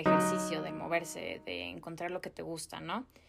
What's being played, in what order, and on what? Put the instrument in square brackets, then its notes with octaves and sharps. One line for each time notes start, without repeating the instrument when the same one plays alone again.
[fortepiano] F#3 [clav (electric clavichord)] D#4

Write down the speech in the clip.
ejercicio, de moverse, de encontrar lo que te gusta, ¿no?